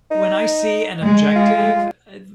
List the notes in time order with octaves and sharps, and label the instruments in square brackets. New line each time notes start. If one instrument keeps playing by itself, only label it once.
[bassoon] D#4
[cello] G#3
[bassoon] F4